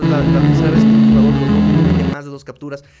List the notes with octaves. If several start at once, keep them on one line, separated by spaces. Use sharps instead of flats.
C#3 E3
D2
E3
D2 D3
C#3 E3
C#3 A3
C#3
C#2
C#3
E2 G#3
D3
E3
E2 F#3